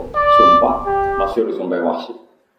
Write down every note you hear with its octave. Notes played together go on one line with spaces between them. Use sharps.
D5
G4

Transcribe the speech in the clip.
sumpah, Masyur sampai wahsi.